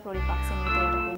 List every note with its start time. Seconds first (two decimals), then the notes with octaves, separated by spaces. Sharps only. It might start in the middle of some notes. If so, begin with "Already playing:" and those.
0.14 C2 D4
0.67 A3 F4 E6